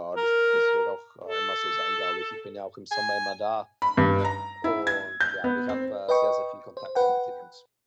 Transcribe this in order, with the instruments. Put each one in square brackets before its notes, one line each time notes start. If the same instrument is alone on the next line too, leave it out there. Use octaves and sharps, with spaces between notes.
[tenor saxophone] A#4
A4
[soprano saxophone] G#5
[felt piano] B5
G2
A#5
E4
G#6
G6
B3
C4
[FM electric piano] B4 D#5 G5 C#6
C5
B4 F#5 G5